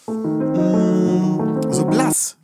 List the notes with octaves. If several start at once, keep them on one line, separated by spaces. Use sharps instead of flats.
A3
D#3
C4
D#4
A3
D#3
F#3
D#3
A3
C4
F#3
D#3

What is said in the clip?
mh, so blass.